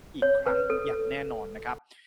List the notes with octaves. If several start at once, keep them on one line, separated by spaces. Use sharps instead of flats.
C#5
B4
A4